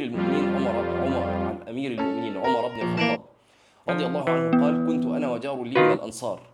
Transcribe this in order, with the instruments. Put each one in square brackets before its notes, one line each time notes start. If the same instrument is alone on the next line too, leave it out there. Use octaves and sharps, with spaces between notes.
[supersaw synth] F2 G3 F4
[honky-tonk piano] C#4 A4
A#4 A#5
[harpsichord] A#1
[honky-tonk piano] E3 [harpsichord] A#3 D5 A5
[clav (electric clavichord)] F3
E3
[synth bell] B3
[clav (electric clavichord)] D#3 F4 B4 [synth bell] F#4